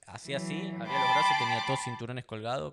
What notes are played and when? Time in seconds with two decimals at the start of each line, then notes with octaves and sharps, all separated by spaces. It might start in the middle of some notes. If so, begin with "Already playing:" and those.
0.23 E3 F#3
0.88 G5 A5 B5 C6 D6